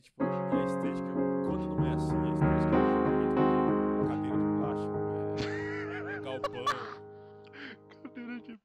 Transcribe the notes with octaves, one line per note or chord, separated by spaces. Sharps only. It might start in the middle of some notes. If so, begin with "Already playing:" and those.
C#3 F#3 C#4 G#4 C5
C#3 F#3 C#4 G#4 C5
C#3 F#3 C#4 G#4 C5
C#3 F#3 C#4 G#4 C5
D#2 D#3 F#3
D#2 D#3 F#3
D#2 D#3 F#3
D#2 D#3 F#3
D#3 G#3 C4 F#4
D#3 G#3 C4 F#4
D#3 G#3 C4 F#4
D#3 G#3 C4 F#4
G#2 D#3 G#3
G#2 D#3 G#3
G#2 D#3 G#3
G#2 D#3 G#3